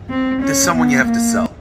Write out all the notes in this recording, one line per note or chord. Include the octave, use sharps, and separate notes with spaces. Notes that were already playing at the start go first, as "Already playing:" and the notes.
C4
C#4
B3
A#3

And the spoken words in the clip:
there's someone you have to sell.